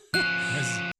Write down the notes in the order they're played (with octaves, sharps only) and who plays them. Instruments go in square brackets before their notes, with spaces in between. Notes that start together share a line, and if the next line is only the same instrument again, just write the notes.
[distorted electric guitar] F3 C#4 [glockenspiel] F#6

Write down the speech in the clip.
Vas-y.